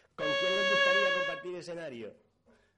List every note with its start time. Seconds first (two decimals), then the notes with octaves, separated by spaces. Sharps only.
0.22 C#5